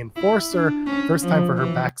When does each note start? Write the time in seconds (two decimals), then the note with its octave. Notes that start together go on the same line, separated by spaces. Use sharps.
0.16 E4
0.52 D4
0.87 C#4
1.22 F3
1.57 E3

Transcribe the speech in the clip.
enforcer. First time for her back